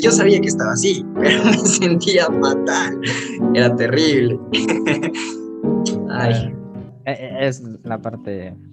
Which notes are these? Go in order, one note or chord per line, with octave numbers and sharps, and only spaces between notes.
E3 G3 B3
G#3 B3 D#4 F#4 A4
A3 C#4 F#4 A#4
A#2 F#3 B3 D4 F#4
A3 C4 E4
D#3 G3 A#3 D#4 G#4